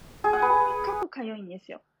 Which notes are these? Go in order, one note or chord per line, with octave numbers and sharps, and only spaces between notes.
G#4
F#5
B4